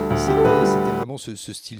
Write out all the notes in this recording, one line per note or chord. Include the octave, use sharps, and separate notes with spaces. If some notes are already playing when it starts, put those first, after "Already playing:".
Already playing: D2 G3 A4
D2
D3 G4
A4
D2 B4
G3